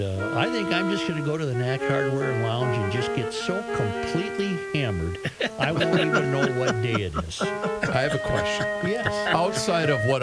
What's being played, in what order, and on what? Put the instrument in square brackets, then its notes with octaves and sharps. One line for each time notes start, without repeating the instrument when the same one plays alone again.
[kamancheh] E4 [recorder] A#4
[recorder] F#4
G4
[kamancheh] C#4 [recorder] G#4
[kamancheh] A3 [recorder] G4
[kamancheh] G#3 [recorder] F#4
[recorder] G4
G4
[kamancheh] A#3 [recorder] G#4
[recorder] A4
A4
[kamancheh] A#3 [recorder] A#4
[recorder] G#4
G4
[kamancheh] A3
[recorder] F#4
[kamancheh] G#3 [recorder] G4
[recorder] A4
A#4
E5
D#5
[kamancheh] G#3
G#3
A3
[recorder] D#5